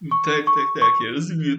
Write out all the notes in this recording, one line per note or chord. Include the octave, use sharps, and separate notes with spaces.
C#6
C#6
C#6